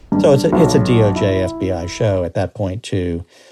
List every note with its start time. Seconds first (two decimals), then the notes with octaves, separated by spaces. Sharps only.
0.12 G2
0.53 B1
1.15 E4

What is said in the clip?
So it's a it's a DOJ FBI show at that point to